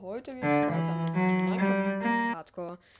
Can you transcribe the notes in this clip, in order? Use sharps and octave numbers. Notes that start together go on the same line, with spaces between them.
D3
E3
F#3
G3
A#3